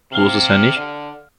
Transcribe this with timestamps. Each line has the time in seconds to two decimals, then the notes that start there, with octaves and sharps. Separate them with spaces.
0.12 C3 F5
0.45 F5
0.75 D3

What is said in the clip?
So ist es ja nicht.